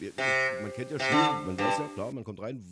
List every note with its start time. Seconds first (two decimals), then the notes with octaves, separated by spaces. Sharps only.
0.18 C3
1.00 C3
1.12 D3
1.58 G2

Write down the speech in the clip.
Man kennt ja Schulen, man weiß ja, klar, man kommt rein.